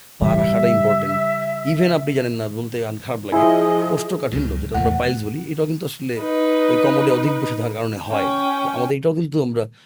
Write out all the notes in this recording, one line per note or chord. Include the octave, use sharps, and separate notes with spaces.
C#3 E3 G3 E5
F3 E4 G#4 C5 D#5 E5 G#5
C#2 C#3 F#3
F1 E2 A3 F#5
D#4 B4
C#4 G5